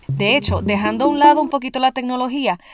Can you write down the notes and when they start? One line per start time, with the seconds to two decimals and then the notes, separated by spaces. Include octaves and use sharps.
0.09 C#3
0.29 G#3
0.48 F#2
0.66 G#3
0.85 E4
1.05 E4
1.24 E4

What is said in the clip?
De hecho, dejando a un lado un poquito la tecnología,